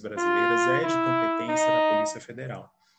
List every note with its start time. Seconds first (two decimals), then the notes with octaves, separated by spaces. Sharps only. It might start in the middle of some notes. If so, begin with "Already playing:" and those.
0.17 F4
0.83 E4
1.48 D#4